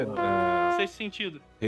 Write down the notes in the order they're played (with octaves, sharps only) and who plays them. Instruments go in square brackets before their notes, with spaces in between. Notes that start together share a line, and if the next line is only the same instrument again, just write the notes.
[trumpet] F4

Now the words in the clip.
é, Sexto sentido.